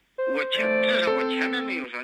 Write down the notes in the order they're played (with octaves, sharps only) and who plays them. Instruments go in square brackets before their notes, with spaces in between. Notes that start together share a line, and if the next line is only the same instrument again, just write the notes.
[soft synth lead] C5
[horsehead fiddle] A3 D5
[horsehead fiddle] C4 [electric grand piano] A4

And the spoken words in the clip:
我前至少我前面没有说。